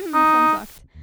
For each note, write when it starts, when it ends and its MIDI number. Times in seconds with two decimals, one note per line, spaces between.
0.14 0.53 63